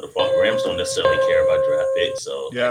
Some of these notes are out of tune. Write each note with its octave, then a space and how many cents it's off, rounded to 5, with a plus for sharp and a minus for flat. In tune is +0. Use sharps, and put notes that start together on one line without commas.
C5 +35
C5 +30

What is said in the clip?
The Rams don't necessarily care about draft picks, so yeah.